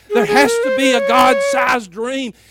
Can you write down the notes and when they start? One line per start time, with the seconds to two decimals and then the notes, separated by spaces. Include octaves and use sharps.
0.11 G#4
0.28 G#4
0.46 A#4
0.63 C5
0.81 C5
0.99 C#5